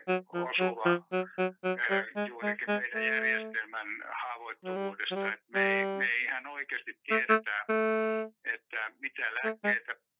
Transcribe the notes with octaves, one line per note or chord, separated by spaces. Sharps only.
F#3
F3
F#3
F3
F#3
F#3
F#3
G3
G#3
G#3
G#3
A3
F#3
G3
F#3
G3
G3
A3
A3
A3
A3
G#3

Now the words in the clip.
osuva juurikin meidän järjestelmän haavoittuvuudesta. Että me, ei, me ei ihan oikeasti tiedetä, että mitä lääkkeitä